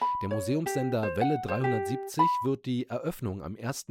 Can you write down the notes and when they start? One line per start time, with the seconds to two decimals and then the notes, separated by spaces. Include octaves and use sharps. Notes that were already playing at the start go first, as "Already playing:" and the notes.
0.01 B5
0.31 C#5
0.66 G4
1.03 C5
1.21 F#5
1.48 C5
1.64 G4
2.19 B5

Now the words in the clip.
Der Museumssender Welle 370 wird die Eröffnung am 1.